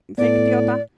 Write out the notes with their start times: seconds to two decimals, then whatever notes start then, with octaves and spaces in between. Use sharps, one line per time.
0.18 A2 B3 A4 D5